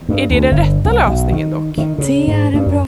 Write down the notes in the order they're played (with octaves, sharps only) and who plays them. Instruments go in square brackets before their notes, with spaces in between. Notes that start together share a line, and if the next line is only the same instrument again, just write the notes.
[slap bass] G2
D2
G1
C2
B1
D#3
D#3
C#3
G#2
G2
F#2